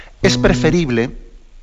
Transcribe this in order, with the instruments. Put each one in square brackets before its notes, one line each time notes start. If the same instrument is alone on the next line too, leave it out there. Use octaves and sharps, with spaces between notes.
[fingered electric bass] B2 B3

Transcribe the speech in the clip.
es preferible